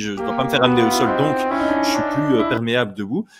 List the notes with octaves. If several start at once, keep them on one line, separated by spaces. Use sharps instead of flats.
A#3 G4
B3 F#4
F4
E4
C4 D#4
C#4 E4
D#4
D4
D#4
D4
E4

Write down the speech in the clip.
Je ne dois pas me faire amener au sol, donc je suis plus euh, perméable debout.